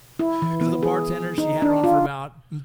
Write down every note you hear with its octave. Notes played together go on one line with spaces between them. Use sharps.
E4
E3
B3
G#4
D#4
D4
F4